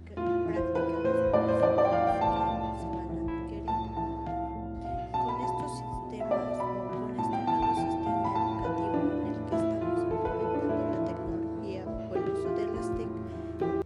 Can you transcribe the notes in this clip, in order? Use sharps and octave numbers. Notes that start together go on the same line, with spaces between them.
A2 F4
E3
C5
E3 B4
A2 C5
A2 D5
C5
E3 D5
D5
G5
E3 F5
G5
A2 A5
A5
A2
E3
E3
A2
A2 A5
E3 A5
E3 F5
A2
B2 F5
B2 A5
B5
B2 A5
B2
B2
E5
B2 D5
B2 B5
B2
A2 A5
G5
E3 A5
A5
E3 G5
A2 F5
B5
A2 A5
E3 B4
E3 D4
A2
A2 E4
E3 F4
E3 A4
B4
A2 A4
D4
A2 E4
E4
E3
E4
E3
A2
A2 E4
E3 G4
E3 F4
A2 F4
A2
E3
E3 G4